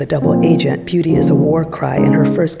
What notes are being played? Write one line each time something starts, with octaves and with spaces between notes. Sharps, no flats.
A#2 F3 C4
D#2 C#3 F3
C#3 G#3 D#4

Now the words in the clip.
a double agent, beauty is a war cry, and her first